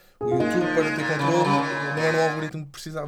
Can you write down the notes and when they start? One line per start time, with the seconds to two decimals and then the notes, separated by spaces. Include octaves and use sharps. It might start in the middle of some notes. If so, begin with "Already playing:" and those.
0.21 G#4
0.31 F4
0.40 G#3 A#3 D#4
0.60 F3
0.80 G#3
0.99 A#2
1.19 C#3
1.31 D#3
1.44 C#3
1.58 A#2
1.97 A#2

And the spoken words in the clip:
O YouTube, para ter controle, eh, não era um algoritmo que precisava.